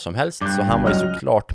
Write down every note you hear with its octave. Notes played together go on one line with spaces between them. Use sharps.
G2 D6 F#6
G1
C#2 F#3 D#5 F6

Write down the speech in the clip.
som helst, så han var ju såklart